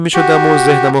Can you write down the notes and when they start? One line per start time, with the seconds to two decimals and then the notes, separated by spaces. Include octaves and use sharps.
0.14 F#4 G4